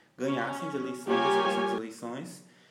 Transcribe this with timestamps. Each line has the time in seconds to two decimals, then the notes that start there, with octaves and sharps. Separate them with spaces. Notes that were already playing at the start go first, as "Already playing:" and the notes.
0.25 C#4
1.05 G3 A#3 F4 G4 C#5 G#5